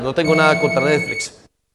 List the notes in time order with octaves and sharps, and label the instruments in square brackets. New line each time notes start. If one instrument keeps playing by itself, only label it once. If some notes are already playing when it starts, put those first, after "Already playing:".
[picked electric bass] F#2 E3 F3 [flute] E5 [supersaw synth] C#7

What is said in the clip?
No tengo nada contra Netflix.